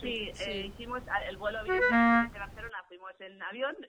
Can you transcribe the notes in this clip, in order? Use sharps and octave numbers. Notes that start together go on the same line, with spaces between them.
F#4
B4
A#3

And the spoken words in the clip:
Sí, eh, Sí. hicimos a- el vuelo, evidentemente, desde Barcelona fuimos en avión.